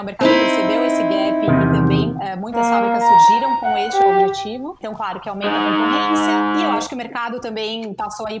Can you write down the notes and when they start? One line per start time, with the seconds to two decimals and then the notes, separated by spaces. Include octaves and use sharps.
0.21 C4 D#4 E4
1.48 E2 C3 D#3
2.54 A#3
3.02 A#5
3.64 F#5
3.93 G4
5.44 G#3 D#4